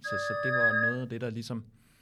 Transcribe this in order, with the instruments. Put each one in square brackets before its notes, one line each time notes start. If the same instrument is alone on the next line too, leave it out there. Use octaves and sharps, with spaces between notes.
[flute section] D5 D#6 G#6